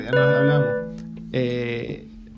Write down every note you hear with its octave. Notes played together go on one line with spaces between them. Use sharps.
B4 D5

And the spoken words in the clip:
nos hablábamos, eh,